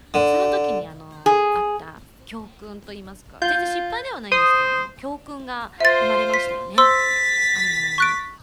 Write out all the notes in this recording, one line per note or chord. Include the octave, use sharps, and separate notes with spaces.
D3
G#4
F4 G6
C5 D#6
F4 C5 E5 A6
B6
C5 C6 E6 A6 B6
C#6 F#6 D7